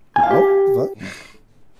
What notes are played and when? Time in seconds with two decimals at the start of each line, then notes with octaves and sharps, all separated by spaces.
0.16 G#5
0.23 F5
0.31 G4